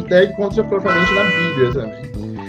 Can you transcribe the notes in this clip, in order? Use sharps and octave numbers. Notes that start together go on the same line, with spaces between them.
B4 C6 E6 F#6